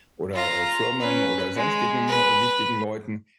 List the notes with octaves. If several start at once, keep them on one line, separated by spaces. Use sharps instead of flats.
F4 A#5
C#4 B4
G#3
B4